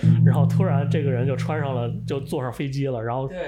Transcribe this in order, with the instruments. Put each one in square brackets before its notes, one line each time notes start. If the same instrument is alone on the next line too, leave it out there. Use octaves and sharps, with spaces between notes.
[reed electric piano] A#2 E3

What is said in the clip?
然后突然这个人就穿上了，就坐上飞机了，然后